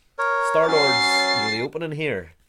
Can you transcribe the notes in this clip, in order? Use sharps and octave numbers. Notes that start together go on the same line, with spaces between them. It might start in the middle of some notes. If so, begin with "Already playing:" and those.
A#4 C#5
F#3 C#4 A6 C7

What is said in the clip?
star lord's you know the opening here